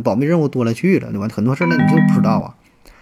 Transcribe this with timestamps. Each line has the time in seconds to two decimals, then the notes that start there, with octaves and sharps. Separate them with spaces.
1.62 B3
1.71 D#3
1.79 G3
1.88 B3
1.97 G3